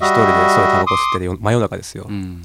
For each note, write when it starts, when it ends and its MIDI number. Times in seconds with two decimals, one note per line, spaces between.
0.01 0.81 55
0.01 0.81 66
0.01 0.81 75
0.01 0.81 76
0.87 1.15 84
0.87 1.15 86
0.87 1.15 87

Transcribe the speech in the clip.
一人でそういうタバコ吸っててよ真夜中ですよ、うん。